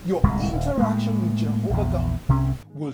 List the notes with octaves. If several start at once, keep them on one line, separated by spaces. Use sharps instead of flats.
D1 C2 A#2 G#3
D#1
A2 G#3 A#3
A#1 E2
C2 C3 C#4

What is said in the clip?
Your interaction with Jehovah God will